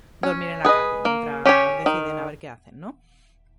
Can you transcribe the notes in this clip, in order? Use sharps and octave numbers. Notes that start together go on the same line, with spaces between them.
C#4
G#4 B4 D#5
A#3
C#4 G4 C#5
D#3